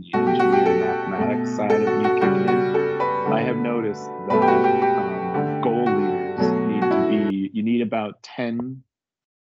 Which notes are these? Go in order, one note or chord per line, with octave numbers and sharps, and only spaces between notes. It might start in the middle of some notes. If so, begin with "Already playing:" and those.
B2 A3 F#4
G4
F#4
G4
A4
B2 A3
A4
F#4
F#4
C#3 G3 F#4
F#4
A4
B4
D3 A3
B2 A3 B4
G4
F#4
G4
G4
D3 A3
F#4
B2 F#3 A3
F#4
E4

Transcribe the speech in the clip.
the engineer mathematics side of me kick in, I have noticed that um, goal leaders need to be, you need about 10,